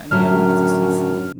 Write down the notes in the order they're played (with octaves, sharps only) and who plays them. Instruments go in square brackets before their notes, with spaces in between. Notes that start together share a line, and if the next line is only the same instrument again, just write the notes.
[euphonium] F#2 [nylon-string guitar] A2 F#3 [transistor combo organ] D3 C#4 [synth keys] F6